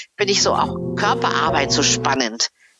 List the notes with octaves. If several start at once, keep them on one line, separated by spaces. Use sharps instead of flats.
B2
F1
F1
B2
A#3
A#3
B1
B2
A3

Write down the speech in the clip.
finde ich so auch Körperarbeit so spannend.